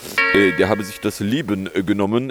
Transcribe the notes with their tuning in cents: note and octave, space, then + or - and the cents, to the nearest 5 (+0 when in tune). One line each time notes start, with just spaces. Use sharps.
C#4 -20 A#4 -35